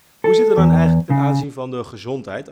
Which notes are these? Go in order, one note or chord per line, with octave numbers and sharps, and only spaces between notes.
A4
E2
C#3